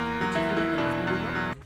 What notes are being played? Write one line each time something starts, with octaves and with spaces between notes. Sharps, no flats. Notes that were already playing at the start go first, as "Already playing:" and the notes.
Already playing: E2 A#3 A#4
F#3
E3 E4
E2
E3 E4
B2 D4
E2
F#3